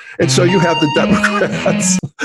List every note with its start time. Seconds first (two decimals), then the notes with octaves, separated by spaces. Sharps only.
0.21 C3
0.49 A#5
0.97 G#3
1.52 E2
1.68 G#3
1.82 F#3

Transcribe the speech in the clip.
and so you have the democrats